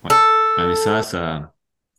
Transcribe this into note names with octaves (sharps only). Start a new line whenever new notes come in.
A4